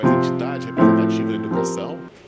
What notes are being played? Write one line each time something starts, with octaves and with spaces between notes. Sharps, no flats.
C3 F3 C4 F4
A2 F3 C4 E4
F3 C4 G4 A#4